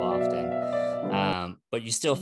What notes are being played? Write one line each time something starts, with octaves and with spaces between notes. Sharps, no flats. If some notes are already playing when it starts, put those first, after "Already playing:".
Already playing: B2 F#3 B3 E5 F5
D5
E5
F5
F5
E5
D#5
D5
E5
D3 G3 B3